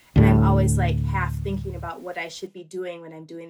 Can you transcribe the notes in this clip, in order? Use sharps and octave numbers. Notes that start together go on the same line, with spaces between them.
D2 A2